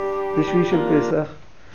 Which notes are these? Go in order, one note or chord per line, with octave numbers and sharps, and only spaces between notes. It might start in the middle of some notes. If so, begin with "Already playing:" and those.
Already playing: G3 D4 G4
C3 F3 A#3 D4 F4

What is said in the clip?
זה שביעי של פסח.